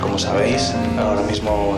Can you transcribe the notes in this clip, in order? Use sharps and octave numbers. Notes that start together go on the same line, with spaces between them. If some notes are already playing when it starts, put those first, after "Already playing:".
Already playing: C3
C5
C3 D5
F5
A#3 C5
A#4
A#3 F4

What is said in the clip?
como sabéis, ahora mismo